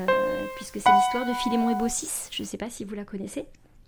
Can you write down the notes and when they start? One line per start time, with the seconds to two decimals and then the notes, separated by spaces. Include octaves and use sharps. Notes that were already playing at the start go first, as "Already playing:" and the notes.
0.08 C5
0.86 F#5 B5